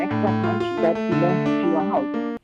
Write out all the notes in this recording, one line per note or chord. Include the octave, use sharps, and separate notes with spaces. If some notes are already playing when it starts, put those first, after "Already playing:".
Already playing: D4
A2
A2
F4
F4
A3
A3
D3
A3
D4
G3
D4
D4
A#3